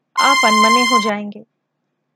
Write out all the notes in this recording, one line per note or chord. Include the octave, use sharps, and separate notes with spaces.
C6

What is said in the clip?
आप अनमने हो जाएँगे।